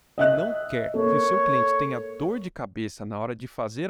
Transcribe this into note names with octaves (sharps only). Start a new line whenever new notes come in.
D#5 E5 F#6
A#3 A4 C#5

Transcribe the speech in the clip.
e não quer que o seu cliente tenha dor de cabeça na hora de fazer